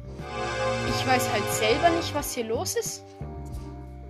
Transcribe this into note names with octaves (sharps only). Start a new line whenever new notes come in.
A#2 G#4 C5 F#5 D6 E7